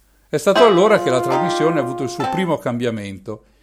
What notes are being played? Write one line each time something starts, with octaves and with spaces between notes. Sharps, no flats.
F4 G#4 C5 E5
D4 D#4 G4
C4 A4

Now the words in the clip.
È stato allora che la trasmissione ha avuto il suo primo cambiamento.